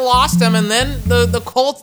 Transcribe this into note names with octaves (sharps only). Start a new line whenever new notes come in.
A#1
F3
G1
F2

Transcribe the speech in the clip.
lost them, and then the, the Colts,